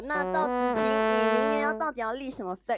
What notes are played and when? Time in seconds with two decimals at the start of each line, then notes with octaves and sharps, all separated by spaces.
0.14 F#3
0.44 B3
0.74 A3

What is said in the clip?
那到子晴，你明年要到底要立什么 flag？